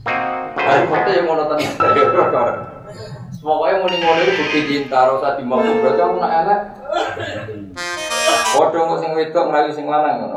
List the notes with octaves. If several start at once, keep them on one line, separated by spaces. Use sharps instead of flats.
A#3 C4 D#4 F#4
D2 C#3 F#3 B4 C5
B2 G#3 B3
E6
A#5
F3 D#4
G4 A#4
A4 B4
C5 D#5
A#3 A4
F3
D#4
A#3 D#5
A3 G5 B5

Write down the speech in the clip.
Lalu foto yang ngono tenan. Pokoknya mau ngono itu bukti cinta, rasa dimaksud berarti aku nak elek. Waduh kok sing wedok melayu sing lanang.